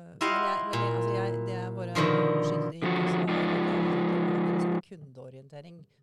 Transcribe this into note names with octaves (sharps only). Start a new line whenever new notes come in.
E4 F4 G4 D#5 F5 F#5
A#2
B2 D3 D#3 F3
D3 F3 F#4
F3 G#3 D#4 F4 D5